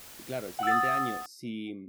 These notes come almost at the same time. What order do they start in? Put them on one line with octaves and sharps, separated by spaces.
F#5 E6 A6 D#6